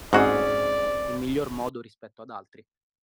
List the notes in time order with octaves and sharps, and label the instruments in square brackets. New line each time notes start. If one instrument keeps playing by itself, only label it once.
[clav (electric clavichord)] G#2 F#4 [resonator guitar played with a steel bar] C4 C#4 G#4 [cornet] D5